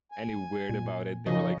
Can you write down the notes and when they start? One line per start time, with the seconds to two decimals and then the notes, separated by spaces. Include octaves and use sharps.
0.11 G#5
0.70 A#2
1.26 C#3 F3 C#4 D#4 D#5